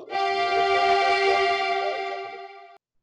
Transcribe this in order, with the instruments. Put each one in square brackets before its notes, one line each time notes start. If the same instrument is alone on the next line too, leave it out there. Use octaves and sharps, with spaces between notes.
[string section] G4 F5